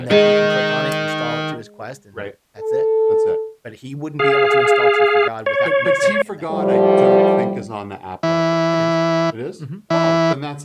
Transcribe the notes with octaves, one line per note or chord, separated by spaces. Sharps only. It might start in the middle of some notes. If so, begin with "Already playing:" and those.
D#3 G#3 D#4
A4
G#4 F5
C#5
A2 F3 G3
E3
E3